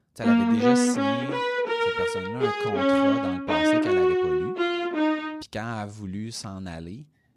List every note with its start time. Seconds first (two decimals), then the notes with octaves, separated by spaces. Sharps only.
0.24 A#3
0.60 B3
0.96 C#4
1.32 B4
1.68 A#4
2.41 G#4
2.77 C#4
3.50 D#4
3.86 F#4
4.58 F4
4.95 D#4